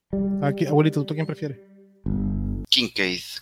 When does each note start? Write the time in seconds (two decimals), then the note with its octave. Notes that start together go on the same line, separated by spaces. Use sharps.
0.13 G3
2.06 G1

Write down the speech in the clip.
Aquí, abuelito, ¿tú quién prefieres? Kincaid.